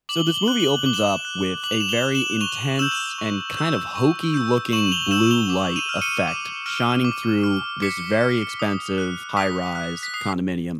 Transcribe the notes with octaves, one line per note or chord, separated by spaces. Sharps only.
D6 F#7
G7
F#7
G7
F#7
F#6 G7
F#7
G7
F#7
D6 G7
E7 F#7
F#6
D6 F#7
F7
E7 F#7
F7 G7
F#6
E7 F#7
C#6 F7 G7
E6 G6 E7 F#7
C#6
E6 G6
C#6
E6 G6
C#6 E7 F#7
F#7
F7 G7
E6 G6 E7 F#7
F7 G7
D6
D#7 F7
F6
C#7 D#7
D6
F6
D6
F6
D6 B6 C#7
F6
D#6
F#6
D#6 B6
F#6
B6
D#6 C7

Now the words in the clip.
So this movie opens up with a very intense and kind of hokey looking blue light effect shining through this very expensive high rise condominium.